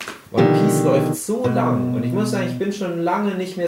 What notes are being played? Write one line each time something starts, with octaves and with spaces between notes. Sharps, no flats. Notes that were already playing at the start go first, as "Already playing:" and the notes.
B2 D3 D#3 F3 G4
B2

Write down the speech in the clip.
One Piece läuft so lang und ich muss sagen, ich bin schon lange nicht mehr